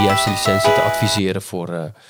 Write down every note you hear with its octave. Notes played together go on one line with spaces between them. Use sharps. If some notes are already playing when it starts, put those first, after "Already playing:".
Already playing: G4 B4
E5
D#5
E5
E4 G#4 B4 D#5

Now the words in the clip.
juiste licentie te adviseren voor,